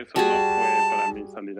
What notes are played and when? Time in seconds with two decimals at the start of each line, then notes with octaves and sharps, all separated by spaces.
0.16 G3 F#4 G#4 A5